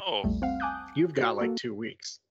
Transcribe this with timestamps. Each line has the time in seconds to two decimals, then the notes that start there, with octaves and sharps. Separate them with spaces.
0.24 A#1 E2 G3 A3
0.42 C4 F5 F#5
0.60 G#5 A5 D6 D#6 F#6 G6
1.22 F#4
1.41 A#3 F#4 A4